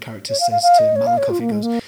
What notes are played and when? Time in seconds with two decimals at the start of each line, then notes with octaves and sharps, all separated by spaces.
0.29 C#5
0.40 F5
0.51 F5
0.62 F5
0.79 D#5
0.96 C#5
1.07 F5
1.18 C#5
1.30 F4
1.40 A#3
1.52 G#3
1.63 A#3